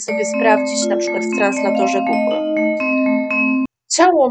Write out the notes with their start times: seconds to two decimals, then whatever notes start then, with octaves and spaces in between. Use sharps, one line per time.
0.08 A3 D5
0.34 C4
0.57 A3
0.82 F4
1.07 A3
1.33 C4
1.52 D5
1.57 A3 D#5
1.75 F5
1.82 C4
1.93 F5
2.07 A3
2.13 D#5
2.31 D#4
2.57 A3
2.80 C4
3.06 A3
3.30 C4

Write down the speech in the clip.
sobie sprawdzić na przykład w translatorze Google. Ciało